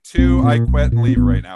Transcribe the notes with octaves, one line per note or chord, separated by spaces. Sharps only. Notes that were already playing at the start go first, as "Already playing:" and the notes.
B1 C4
A#2
B1
A#2
C4
A1 B3